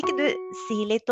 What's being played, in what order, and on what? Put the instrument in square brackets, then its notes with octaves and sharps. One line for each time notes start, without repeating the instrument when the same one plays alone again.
[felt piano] F#4 C#6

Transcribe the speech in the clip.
ikke du si litt